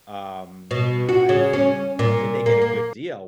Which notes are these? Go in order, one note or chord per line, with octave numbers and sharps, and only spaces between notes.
B2
F#4
C#3
C#4
A#2
A#3
A#3